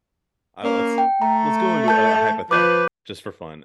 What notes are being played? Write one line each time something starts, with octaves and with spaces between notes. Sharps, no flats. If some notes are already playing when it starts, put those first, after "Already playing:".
A#3 C#4
G5
A3 A#5
A5 G6
F3 B4 D6 G6